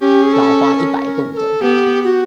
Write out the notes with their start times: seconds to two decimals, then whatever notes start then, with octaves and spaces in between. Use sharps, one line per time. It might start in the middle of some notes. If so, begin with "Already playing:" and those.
Already playing: C#4 G4
0.22 G#4
0.33 A4
0.76 A#4
1.05 A#4
1.33 A#4
1.37 A4
1.61 B3 G4
2.04 F#4